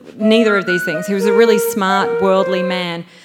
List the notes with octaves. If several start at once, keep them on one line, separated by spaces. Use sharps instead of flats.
E5
F6
F#6
D#5
A#4
F#5
A#4
C5